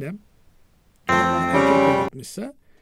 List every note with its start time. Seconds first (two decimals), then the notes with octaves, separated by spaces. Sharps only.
1.09 F2 A3 C4
1.53 C#3 G3 C#4